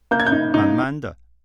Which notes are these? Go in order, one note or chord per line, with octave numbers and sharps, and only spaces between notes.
A#3 G6
G#6
G6
D#4
D#4